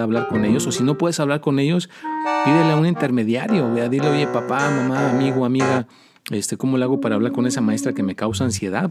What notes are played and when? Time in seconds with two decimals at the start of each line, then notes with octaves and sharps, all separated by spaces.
0.15 G4 G#4 G5 D#6 F6
0.30 C#2 F#2 B3 D#4 A#6
0.48 A#2 F3 A#3
0.74 G4 E6
2.03 D#4
2.25 D5 F#5 A5
2.94 D#3 A#3
3.49 C2
3.99 B1 B2
4.59 G3 A#3 A#4
4.95 C#2 B2
5.60 G#2 F#3 A#3 C#4 F4
6.85 C#4
8.31 G2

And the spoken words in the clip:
hablar con ellos, o si no puedes hablar con ellos, pídele a un intermediario, vea, dile, oye, papá, mamá, amigo, amiga, este, ¿cómo lo hago para hablar con esa maestra que me causa ansiedad?